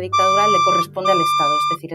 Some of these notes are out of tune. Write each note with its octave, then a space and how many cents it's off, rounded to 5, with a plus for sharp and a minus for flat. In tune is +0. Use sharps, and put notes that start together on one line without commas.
D6 +5
D6 +25